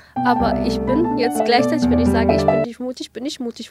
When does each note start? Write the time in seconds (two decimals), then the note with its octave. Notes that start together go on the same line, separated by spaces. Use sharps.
0.16 B2 G5
0.26 A5
0.36 G5
0.39 C2
0.51 E5
0.64 A3
0.87 B2 B5
1.04 A5
1.10 D4
1.23 F#5
1.35 A3 F#5
1.40 E5
1.58 B2 D5
1.82 E2
1.93 D5
2.06 G3
2.29 D3 E5
2.39 D5
2.48 E5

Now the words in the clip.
Aber ich bin jetzt gleichzeitig, wenn ich sage, ich bin nicht mutig, bin ich mutig,